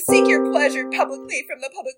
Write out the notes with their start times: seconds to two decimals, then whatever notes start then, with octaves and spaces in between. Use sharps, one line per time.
0.08 C4 G4 A#4 B4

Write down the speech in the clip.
seek your pleasure publicly from the public